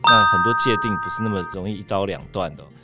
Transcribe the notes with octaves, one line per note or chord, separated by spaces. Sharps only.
A#5 D#6 G6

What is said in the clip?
那很多界定不是那么容易一刀两断的，